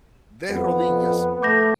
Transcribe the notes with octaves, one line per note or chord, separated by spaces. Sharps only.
F2 B3
A3 D6 G6 A#6